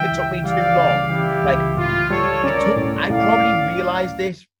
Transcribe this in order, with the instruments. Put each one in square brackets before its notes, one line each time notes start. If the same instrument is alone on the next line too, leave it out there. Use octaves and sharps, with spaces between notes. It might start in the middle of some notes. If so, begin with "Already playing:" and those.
Already playing: [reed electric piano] C#3 E3 G3 [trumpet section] E5 G5
[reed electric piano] C#2
[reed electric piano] G3 [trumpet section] D5 F5
[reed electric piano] C#3
[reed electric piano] E3 [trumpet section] E4 G4
[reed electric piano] C#2
[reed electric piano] A2 [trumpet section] F4
[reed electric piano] G3 [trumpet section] A4 C#5
[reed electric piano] C#4 [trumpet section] A#4 D5
[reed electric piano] A2
[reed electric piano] A2 [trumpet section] D5 F5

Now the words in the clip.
It took me too long. Like, it took. I probably realized this